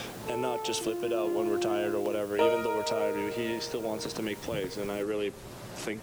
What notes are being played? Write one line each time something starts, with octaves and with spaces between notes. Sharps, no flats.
A4
F4
A#4 D#5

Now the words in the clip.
and not just flip it out when we're tired or whatever. Even though we're tired, he still wants us to make plays, and I really think